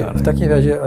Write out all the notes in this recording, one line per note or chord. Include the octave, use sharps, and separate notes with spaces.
C#2